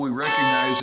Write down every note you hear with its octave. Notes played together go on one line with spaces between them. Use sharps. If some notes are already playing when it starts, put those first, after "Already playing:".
A4 C#5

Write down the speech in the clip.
we recognize